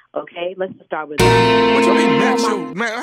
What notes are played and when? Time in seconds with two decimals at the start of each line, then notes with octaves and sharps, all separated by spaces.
1.19 A#1 A#2 A3 C4 F4 F#4 A#4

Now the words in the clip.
Okay, let's just start with that. What you Don't mean match my- your man?